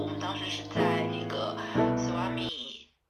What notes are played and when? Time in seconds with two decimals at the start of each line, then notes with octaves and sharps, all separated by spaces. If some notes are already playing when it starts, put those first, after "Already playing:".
Already playing: G#1 G#2 G#3 D4 F4
0.75 A2 E3 B3 F4 G#4
1.75 C2 B2 B3 E4 A4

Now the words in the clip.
我们当时是在那个 swami，